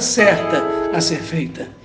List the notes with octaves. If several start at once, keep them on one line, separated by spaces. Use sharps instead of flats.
E4 G#4 A4 D#5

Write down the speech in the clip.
certa a ser feita.